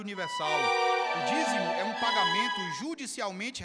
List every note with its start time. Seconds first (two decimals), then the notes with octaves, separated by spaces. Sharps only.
0.14 B5
0.44 F#4 A#4 B4 G5 A#5 D6
1.03 B3 D5 E5 G5 A5
1.95 G#4 B5 G#6